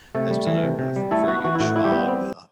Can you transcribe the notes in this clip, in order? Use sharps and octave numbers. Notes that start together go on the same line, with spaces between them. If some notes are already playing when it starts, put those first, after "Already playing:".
C3 A3 A4
G3
E3
C3
C3
G3
A3 E4 A4
B3 F#4
E3 F#4
E4
A2 F#4
E4
G3 G4
B3
C4